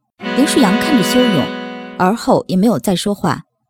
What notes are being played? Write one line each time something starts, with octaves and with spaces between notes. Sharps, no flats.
F#3 G#3 B3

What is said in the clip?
林舒扬看着修勇，而后也没有再说话，